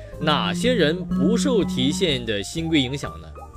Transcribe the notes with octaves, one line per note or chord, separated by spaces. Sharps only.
F3
F#3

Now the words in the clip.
哪些人不受提现的新规影响呢？